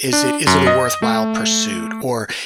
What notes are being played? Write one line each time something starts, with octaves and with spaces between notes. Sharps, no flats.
D4
F#2
D#5
A3